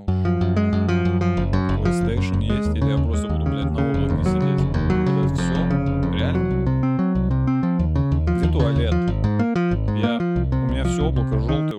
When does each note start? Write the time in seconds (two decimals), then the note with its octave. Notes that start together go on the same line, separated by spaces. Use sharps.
0.08 F#2
0.25 F3
0.41 F#2
0.56 G#3
0.73 F#2
0.89 F3
1.05 F#2
1.21 F3
1.37 F#1
1.53 F#2
1.69 F#1
1.85 F3
2.01 F#1
2.17 F#2
2.33 F#1
2.50 G#3
2.65 D#2
2.82 C#3
2.97 D#2
3.13 G#3
3.30 D#2
3.46 C#3
3.62 D#2
3.78 C#3
3.94 F1
4.10 D#2
4.26 F#3
4.42 C#3
4.58 F1
4.74 D#2
4.90 F#3
5.06 C#3
5.23 F1
5.38 F2
5.55 F1
5.71 C#3
5.86 F1
6.03 F2
6.19 F1
6.35 F#3
6.51 C2
6.66 C3
6.83 C4
6.99 F#3
7.15 C2
7.31 C3
7.47 C4
7.63 F3
7.79 D#2
7.96 C#3
8.12 D#2
8.27 F3
8.43 D#2
8.60 C#3
8.76 D#2
8.92 F3
9.08 G#1
9.24 G#2
9.39 A#3
9.56 F3
9.71 G#1
9.88 G#2
10.03 A#3
10.20 F3
10.36 C2
10.52 C3
10.69 C2
10.85 F3
11.00 C2
11.16 C3
11.32 C2
11.49 D#3